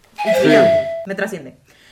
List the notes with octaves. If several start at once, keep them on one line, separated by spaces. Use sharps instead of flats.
G#5
E5
C5
G4
E5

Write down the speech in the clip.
it's Sí. beyond me, me trasciende.